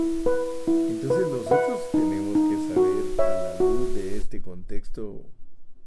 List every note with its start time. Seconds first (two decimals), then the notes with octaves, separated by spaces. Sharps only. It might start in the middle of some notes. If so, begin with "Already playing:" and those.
Already playing: E4
0.26 B4
0.68 E4
1.10 B4
1.47 E5
1.51 B4 F#5
1.94 D#4
2.35 D#4
2.76 F#4
3.19 C#5 E5
3.60 F#4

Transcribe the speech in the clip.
Entonces nosotros tenemos que saber a la luz de este contexto